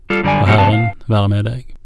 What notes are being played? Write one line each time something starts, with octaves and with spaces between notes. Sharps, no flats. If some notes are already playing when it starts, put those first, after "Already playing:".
G3 F4 A4
F#2 D3 G3 D5 G#5
G#2 B2 F3 F#3 G4 C#5
F2 C3 B3 A5
F5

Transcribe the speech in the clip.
og Herren være med deg.